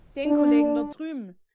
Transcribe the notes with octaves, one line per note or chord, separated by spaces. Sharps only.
D4